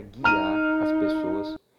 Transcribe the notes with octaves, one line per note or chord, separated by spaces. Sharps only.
D#4 A#5 F6 D#7